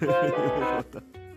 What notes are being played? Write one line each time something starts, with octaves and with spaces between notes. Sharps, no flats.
F4 C5
A3 C#4 D#4 G4 A4 B4
B3 C4 D#4